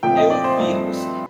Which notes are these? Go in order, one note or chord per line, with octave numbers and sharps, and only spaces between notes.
A#2 F3 A3 C4 G5
D#5
D5
C5
G2 F3 A3 C4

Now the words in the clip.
é ouvirmos: